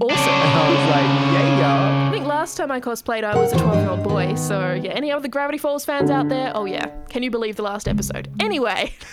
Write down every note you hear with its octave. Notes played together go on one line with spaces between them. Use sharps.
C#3 D4
C3 A#4 F#5
E2 D#3 E3 G#4 C5
G#2 D4 G4 D#5
D#3 B3
D3
C#3 G#3